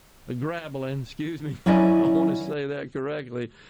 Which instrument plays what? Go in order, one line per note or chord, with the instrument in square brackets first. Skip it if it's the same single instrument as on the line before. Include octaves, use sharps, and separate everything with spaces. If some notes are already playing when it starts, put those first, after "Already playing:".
[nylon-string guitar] F#3 C#4 E4 D5 D#5